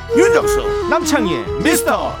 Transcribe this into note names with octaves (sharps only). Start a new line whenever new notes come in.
A#4
G#4
G#4
F4
D#4
D#4
F4
G#4
A#4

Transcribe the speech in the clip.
윤정수 남창희의 미스터